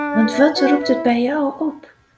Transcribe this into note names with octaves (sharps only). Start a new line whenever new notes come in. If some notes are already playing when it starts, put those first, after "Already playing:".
Already playing: D4
D5
B4
E5
F#4 B4 F#5
E5
E4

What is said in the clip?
Want wat roept het bij jou op?